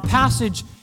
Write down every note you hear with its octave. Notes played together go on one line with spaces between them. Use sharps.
F#2
G3
A#2
F2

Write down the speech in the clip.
passage